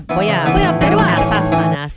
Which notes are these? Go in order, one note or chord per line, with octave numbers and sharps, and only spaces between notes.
E3 B3 E4
C#3
E3 B3 E4
A2
E3 C#4
A2
E3 C#4
A2
E3 C#4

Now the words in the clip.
voy a Voy aprender unas asanas